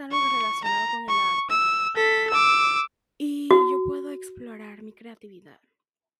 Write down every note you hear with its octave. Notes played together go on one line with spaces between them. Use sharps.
C#6
A#5
C#6
E6
A4 B6
D6 E6
F#4